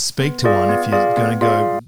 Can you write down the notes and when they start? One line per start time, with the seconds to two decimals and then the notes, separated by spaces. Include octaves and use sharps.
0.20 B3
0.44 F4 G#4 D5 F5
0.69 B3
0.92 F4 G#4 D5 F5
1.17 B3
1.41 F4 G#4 D5 F5